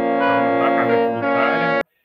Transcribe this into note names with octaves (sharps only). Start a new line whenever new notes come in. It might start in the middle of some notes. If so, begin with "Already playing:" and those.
Already playing: A#2 F3 A#3 C#4
B4
A#4
A#2 F3 A#3 C#4